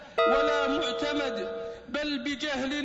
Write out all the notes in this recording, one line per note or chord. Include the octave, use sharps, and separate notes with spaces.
A#4 E5 D#6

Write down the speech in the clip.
ولا معتمد بل بجهل